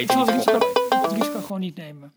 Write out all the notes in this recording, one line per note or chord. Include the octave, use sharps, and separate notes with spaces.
C4
F3
A3
B4
B4
C4
E3
D4